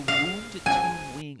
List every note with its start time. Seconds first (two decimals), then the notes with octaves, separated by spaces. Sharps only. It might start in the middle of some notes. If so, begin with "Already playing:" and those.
0.08 F5
0.66 G#5